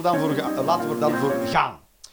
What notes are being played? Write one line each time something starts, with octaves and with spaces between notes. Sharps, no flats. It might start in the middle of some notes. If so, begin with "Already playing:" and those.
C4 C#4 C#5
G3 C#4 C#5
G3 D#4 D#5
A#2
A#3 F4 F5
A#2
A#2 C4 C5
A#2 C#4 C#5